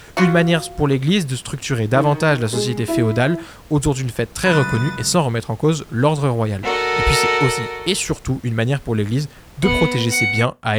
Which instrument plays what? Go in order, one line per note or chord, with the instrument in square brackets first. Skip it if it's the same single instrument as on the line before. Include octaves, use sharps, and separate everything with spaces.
[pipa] F4 F#4
[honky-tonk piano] D#3
G#3
E4
[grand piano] C#2 [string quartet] F#3 D#6 A6 [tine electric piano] B5 F#6
[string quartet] F#4 A4 A#4 D5 D#5
[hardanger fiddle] B3
F#5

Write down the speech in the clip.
une manière pour l'Église de structurer davantage la société féodale autour d'une fête très reconnue et sans remettre en cause l'ordre royal. Et puis c'est aussi et surtout une manière pour l'Église de protéger ses biens à